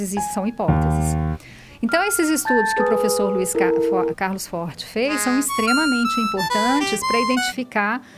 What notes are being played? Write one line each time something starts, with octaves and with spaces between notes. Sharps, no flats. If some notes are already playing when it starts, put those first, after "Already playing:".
G#5
D#2
F6
A5 G6 A6
G#4 B4 G#5 D#6
E4 A4 A#4
G#3
C#6
F6
E6
A5
B4
G4
C6
F#5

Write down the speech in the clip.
existem são hipóteses. Então, esses estudos que o professor Luiz Ca- Fo- Carlos Forte fez são extremamente importantes para identificar